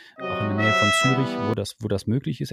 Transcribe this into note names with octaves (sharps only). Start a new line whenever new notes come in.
C3 F#3 C4 F#4 D#5
E5
E3 G3 B3